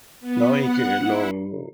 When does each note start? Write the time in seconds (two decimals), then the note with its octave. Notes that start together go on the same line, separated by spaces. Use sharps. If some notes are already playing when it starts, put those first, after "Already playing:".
0.20 B3
0.59 F#5
1.00 E4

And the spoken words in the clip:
No, y que lo...